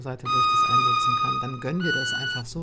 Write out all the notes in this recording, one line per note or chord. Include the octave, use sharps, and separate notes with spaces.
D#6
F#6